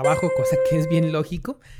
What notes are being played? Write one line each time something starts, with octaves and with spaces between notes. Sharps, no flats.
C5